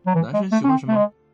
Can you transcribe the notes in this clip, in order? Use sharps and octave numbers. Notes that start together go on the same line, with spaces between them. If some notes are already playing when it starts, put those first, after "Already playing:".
F#3
E3
G#3
A3
C#4
C4
A3
G#3